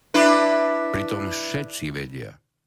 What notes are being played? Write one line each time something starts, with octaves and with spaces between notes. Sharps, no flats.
D4 E4 B4